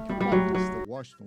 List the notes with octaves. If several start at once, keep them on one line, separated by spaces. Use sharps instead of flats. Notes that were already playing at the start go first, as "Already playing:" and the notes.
Already playing: A3
G3
G3
F#3
F#3